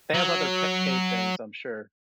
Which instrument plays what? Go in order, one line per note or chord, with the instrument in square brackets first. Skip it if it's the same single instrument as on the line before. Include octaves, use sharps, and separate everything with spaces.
[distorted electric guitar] F#3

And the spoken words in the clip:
They have other p- paid things, I'm sure,